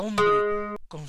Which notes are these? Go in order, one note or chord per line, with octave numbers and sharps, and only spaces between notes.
G#3